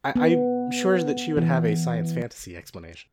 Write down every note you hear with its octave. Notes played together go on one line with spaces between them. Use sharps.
B3
E3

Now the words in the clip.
I- I'm sure that she would have a science fantasy explanation.